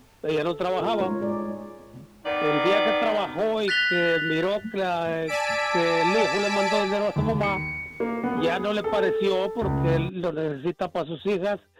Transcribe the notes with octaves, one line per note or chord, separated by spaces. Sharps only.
A4
F4 A#4
G#3 D#4 C#5
G#4 D5
D#3 B3 D5
F#6 A6 B6 F7 G7
D5 G#5 A5 E6 B6 D7
D#2
C#7
A#3
B3
G#4
A4
C#2